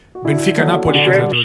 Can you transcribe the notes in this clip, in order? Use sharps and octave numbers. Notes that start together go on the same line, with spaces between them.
F#4
D3 E4
F#3 A3
D3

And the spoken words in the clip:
בנפיקה נפולי כזה, אתה ש...